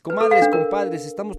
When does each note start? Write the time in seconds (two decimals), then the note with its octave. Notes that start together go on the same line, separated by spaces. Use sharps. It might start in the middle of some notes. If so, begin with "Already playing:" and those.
0.10 B4
0.21 A4
0.31 F5
0.42 D4
0.53 A#4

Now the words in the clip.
comadres, compadres, estamos